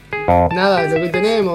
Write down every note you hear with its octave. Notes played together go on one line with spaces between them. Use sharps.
G#4
F2
A5
G4
E5
G#4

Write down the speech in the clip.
nada de lo que tenemos,